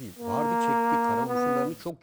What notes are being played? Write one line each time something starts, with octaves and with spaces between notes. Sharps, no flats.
A#3
B3